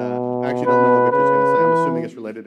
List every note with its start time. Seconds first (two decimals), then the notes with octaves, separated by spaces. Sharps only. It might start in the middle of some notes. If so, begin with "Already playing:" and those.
Already playing: B2
0.66 B2 B4
1.12 C#3 B4
1.58 E3